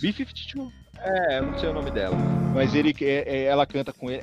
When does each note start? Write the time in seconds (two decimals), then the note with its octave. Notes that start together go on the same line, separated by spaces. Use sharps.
1.39 D1 C#4
2.11 F1 C#3 F3 A3
2.62 A2 D3 G#3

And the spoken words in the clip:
B-52, é, eu não sei o nome dela. Mas ele, é, é, ela canta com ele.